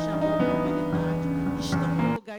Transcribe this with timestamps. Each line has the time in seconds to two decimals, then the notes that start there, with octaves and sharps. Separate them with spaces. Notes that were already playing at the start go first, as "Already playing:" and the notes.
Already playing: E3 D#4
0.13 G2
0.21 D#4
0.39 E3 B3
0.65 G2
0.93 E2
1.19 C#3
1.46 E2
1.72 E2
1.99 A#2 A#3